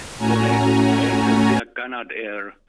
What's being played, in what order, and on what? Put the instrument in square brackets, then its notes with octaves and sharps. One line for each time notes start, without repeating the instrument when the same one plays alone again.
[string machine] A2 A3 C#4 F#4 G#5 A#5